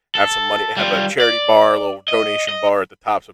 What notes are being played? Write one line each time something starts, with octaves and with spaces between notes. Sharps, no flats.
A4
G3 F4
D5
D#5
D#5